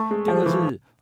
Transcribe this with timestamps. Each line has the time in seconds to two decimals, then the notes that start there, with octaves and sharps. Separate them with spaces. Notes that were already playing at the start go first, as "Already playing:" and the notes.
Already playing: A3
0.11 G#3
0.28 F3
0.46 E3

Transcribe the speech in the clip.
第二个是，